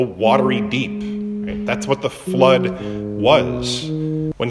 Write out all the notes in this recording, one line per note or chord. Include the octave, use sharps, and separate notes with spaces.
G#3
G#3
F#3
G#2
B2
D#3